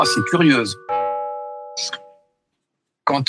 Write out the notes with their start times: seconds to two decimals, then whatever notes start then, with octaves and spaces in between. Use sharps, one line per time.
0.01 F#4 A#4 C#6 D6 F#6
0.89 B4 D5 G#5 E6